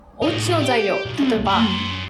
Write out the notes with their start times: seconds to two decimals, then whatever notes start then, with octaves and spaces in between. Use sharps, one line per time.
0.22 A2 D#4
0.60 G4
1.06 B1
1.46 F#2 C6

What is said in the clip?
お家の材料、例えば、うん